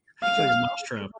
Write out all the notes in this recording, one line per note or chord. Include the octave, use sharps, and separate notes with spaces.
F5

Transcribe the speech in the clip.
he It's goes, mousetrap.